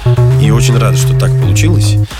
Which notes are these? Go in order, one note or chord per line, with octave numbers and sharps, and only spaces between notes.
B2
B2
C3
D3
C3
G2
G#2